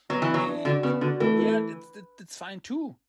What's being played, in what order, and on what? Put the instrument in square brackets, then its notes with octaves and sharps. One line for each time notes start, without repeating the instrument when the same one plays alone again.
[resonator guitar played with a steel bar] F#3 [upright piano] B3
[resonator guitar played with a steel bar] E3
[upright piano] B3
[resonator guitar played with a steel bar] F#3
[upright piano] D4
[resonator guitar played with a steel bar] D3 [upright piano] F#4
[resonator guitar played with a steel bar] C#3 [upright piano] B3
[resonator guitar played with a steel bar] D3 [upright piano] F#4
[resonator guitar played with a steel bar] E3 [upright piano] A3
[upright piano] A3